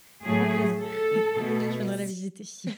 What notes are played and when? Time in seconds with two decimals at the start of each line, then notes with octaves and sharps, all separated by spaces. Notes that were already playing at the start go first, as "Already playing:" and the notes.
0.24 A2 F#3 A3 G#4
0.80 A4
1.34 B2 A3